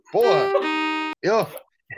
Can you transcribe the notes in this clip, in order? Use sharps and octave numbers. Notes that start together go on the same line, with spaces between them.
G4
D#4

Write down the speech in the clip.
Porra. Eu